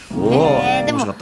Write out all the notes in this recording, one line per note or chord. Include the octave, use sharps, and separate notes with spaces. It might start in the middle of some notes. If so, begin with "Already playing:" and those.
C2 C3 D#3 A#3 D#4
D5 F5
D5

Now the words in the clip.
おえー、でも